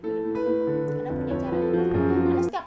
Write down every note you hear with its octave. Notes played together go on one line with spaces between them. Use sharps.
A2 A4
A2
B4
A2
D3
D3
F2
F2 C#5
B4
F3
A4
F3 F#4
F#2 G#4
F#4
F3
F4